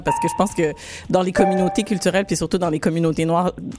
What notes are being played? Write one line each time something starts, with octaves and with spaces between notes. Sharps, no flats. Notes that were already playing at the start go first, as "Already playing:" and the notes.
A5 A#5
D5 G5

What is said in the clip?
Parce que je pense que dans les communautés culturelles, puis surtout dans les communautés noires,